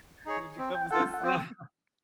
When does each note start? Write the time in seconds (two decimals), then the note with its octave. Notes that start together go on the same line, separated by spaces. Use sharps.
0.26 D#4 G#4 C#5
0.58 C4
0.75 G5
0.90 F4 A4 F#5
1.14 F#5
1.24 C4 G5